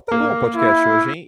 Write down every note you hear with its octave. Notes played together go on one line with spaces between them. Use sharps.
A#3
E4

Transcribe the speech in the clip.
Tá bom o podcast hoje, hein?